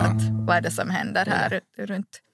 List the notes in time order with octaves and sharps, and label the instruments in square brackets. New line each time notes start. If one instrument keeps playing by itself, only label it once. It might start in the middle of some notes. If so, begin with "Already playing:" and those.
[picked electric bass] A2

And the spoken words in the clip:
att vad är det som händer här ru- runt.